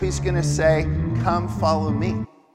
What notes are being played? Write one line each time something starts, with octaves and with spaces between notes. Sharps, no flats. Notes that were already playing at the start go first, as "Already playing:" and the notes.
C#2 C#3
D2 D3
D2 D3
D#2 D#3
E2 E3
A#2 A#3
G#2 G#3
G2 G3
A2 A3
A2 A3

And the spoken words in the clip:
he's going to say, Come follow me.